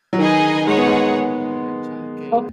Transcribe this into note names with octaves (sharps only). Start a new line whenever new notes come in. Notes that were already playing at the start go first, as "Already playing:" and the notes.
F#3
D#3 D#4 G#4 B4 D#5 G#5
G#3 D#4 G#4 C#5 F#5
B3
G#3